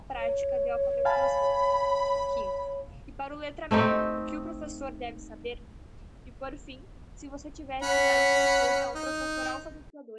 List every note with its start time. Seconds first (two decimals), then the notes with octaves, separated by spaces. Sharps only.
0.15 C#5
1.05 F5 G#5 A5 B5
3.71 A3 C4 D#4 G4
7.82 C#4 F#5 B5
8.95 D#4